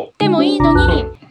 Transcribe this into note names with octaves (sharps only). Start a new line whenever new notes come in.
D3 G#3 D#4 G#5
C#4 D4 F#4 C5
G#1 C3 D4 A#5 D6 A#6
B1 F2 F#4 B4 A5 F#6
A4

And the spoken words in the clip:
てもいいのに、うん、うん、